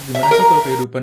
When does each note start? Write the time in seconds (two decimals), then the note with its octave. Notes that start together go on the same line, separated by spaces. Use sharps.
0.15 E5
0.23 A#5
0.31 A#4
0.39 A#5